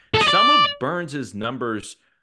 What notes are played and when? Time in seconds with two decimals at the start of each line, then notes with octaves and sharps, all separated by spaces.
0.14 A4
0.21 D#5
0.28 D5